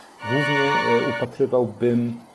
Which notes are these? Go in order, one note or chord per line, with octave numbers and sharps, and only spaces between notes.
D5 A#5 C#6 F#6